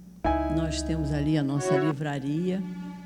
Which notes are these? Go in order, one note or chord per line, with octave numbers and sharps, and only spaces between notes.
C#2 D#4 E4 G#5
E4 F#4 C#5